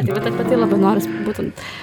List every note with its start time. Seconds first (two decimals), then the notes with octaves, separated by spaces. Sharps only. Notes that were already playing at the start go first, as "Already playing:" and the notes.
0.10 C#3
0.21 A#2
0.33 F#3
0.45 A2
0.57 F3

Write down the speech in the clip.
Tai vat, apie tai labai noriu būtent